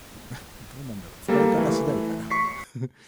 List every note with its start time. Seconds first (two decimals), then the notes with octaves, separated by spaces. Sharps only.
1.28 G3 A#3 A4
1.58 E3 A3
2.30 C#6 B6 C7